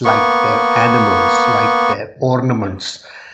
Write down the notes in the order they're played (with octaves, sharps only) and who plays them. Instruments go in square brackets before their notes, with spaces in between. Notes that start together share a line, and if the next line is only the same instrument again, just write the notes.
[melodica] A#3 B3 C#6